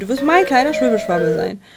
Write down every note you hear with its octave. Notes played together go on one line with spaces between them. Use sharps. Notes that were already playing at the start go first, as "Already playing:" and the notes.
Already playing: G3
D4 C#5
B4
F3 C#5
D5
A3 D#5
D#5
E5
F3
B4
G3 A#4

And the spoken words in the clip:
Du wirst mein kleiner Schwibbelschwabbel sein.